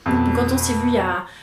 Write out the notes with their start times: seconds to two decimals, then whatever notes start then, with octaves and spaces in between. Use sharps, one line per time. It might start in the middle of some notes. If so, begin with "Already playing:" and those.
0.06 F2 B2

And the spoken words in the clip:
Quand on s'est vu il y a,